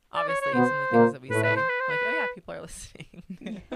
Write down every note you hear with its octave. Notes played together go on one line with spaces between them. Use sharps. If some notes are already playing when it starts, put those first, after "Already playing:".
D5
C#5
C#5
B2 B3 C5
A#2 A#3
A2 A3 B4
B4
C5
B4
C5
B4